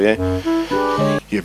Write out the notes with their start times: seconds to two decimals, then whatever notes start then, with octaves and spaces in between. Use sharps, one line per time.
0.16 F#2
0.45 E4
0.71 D4 G4 G#4 B4
0.98 D3 G#3 C#5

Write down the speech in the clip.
je, je